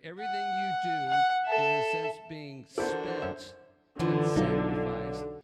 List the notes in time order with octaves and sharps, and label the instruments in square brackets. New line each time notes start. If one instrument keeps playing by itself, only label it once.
[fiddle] F#5
F#5
A4 E5
[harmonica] D3 F#4 [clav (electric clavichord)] B3 E4 D5 [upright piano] A4 A#4 [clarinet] C5
[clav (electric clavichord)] E3
[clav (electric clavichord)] E3 [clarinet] C5
[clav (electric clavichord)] F#2 C#4 E5
[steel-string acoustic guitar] F#2 F3 [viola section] D3 [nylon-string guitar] E3
[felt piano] B1 [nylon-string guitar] D#4